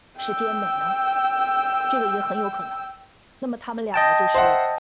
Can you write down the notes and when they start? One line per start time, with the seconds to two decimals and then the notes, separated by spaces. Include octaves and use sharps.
0.19 G5 E6
3.94 D#5 G5 A5
4.34 C5 E5 F#5